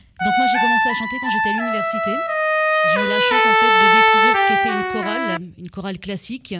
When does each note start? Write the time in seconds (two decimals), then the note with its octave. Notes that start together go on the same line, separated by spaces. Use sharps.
0.21 F#5
0.55 A5
0.90 B5
1.24 A5
1.59 E5
1.93 E5
2.28 D#5
2.96 B4
3.31 A4
4.34 G4
4.69 F#4
5.03 E4